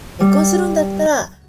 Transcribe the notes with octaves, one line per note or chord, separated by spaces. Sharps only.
G3